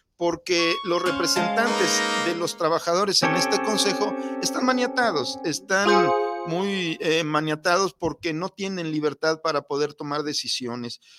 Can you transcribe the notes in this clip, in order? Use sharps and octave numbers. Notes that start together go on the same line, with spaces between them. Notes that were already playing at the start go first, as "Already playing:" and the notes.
C#6
C#4 C5 F5
G#3 F5 A5
A#3 D#4 B4
C4 C#4 G4 A4 C#5
F4 G#4 C5 C#7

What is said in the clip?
porque los representantes de los trabajadores en este consejo están maniatados, están muy maniatados porque no tienen libertad para poder tomar decisiones.